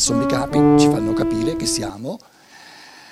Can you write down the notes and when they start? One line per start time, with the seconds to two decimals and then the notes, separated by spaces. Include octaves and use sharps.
0.09 C#4
0.52 D3 D4
0.95 E4